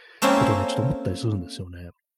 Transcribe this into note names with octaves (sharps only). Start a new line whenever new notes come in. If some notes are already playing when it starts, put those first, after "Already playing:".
A3 A#3 C4 C#4 E4 C5